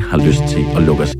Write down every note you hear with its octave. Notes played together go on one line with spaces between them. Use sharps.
D3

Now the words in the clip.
har lyst til at lukke os